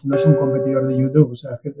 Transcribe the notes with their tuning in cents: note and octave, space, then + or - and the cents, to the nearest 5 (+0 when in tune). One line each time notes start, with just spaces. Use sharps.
G4 +10 C#5 +30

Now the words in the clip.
no es un competidor de YouTube, o sea,